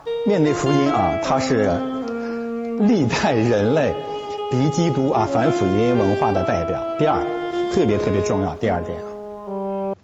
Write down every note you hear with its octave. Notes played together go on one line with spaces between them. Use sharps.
A#4
F4
F4
E4
C4
A#3
G#4
G#4
F4
C#4
E4
F4
G4
E4
F4
F4
G#3
A#3
G#3
G3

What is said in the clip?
面对福音啊，他是历代人类敌基督啊反福音文化的代表。第二，特别特别重要，第二点。